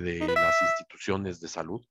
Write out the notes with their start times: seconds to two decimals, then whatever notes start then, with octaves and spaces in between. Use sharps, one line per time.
0.21 D#4
0.28 B4
0.36 E5